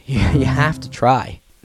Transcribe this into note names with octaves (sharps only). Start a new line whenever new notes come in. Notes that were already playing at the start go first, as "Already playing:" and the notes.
G2
E2
C3